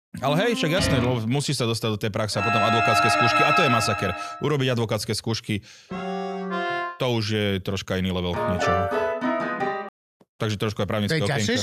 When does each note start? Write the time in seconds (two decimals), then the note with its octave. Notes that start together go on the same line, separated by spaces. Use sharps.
0.20 C4
0.78 F1 F#2 A2 D#3 C5 E5
2.34 D#4 F5 G#5 E6
5.91 F#3 F#4 G4 C#5 F5
6.51 F4 F#4 C5 E5
8.33 A#2 G#3
8.59 G4 A4 D5 F5 F#5
8.91 B3 G#4 A4 B4 E5
9.21 B3 D#4 E4
9.40 F3 G#3 B3
9.60 G3 G#3 F#4 G4